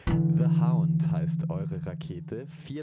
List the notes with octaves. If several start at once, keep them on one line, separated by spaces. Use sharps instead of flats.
D3 E3